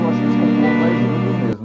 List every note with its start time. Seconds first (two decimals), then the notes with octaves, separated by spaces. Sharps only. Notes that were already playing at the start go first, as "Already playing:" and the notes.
Already playing: B2 G3 A#3 D4
0.61 B4